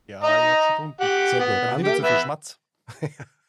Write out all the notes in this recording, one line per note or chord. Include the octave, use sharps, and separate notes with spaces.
D#5 A#5
G4 F#5
B3
G4
B3 B4 E5